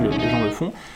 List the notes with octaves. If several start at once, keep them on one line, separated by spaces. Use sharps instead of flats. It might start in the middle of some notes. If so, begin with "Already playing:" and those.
Already playing: C2 C3 D#3
C#4
D#4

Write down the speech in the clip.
les, les gens le font.